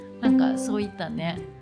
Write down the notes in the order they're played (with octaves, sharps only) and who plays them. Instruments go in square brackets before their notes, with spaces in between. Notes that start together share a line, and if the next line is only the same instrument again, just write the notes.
[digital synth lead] C4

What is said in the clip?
なんかそういったね